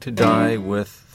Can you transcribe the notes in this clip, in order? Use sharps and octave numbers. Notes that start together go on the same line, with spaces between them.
E3 F#3 D4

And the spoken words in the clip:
to die with